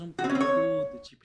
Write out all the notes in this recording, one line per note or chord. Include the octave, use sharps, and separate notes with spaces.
F#4
C4
C#4
C4
C#5